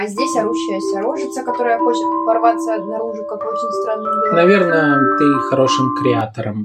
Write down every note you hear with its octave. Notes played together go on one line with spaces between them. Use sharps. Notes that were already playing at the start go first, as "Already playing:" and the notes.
E4 C6
E4
G4
G4
D5 B5
E4 B5
B5
E4 C6
E4
D5
D5
D5 D6
G4
D5 E6
B6
D5
A6
D4 G6
E6
G4
D6
F4 C6
D6
D4 C6
D4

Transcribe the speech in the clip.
а здесь орущаяся рожица, которая хочет ворваться наружу, как очень странные дела. Наверное, ты хорошим креатором